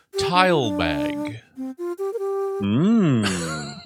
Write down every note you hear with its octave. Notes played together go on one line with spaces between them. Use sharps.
G4
D4
F4
D4
C4
F4
G4
A#4
G4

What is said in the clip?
tile bag. Mm.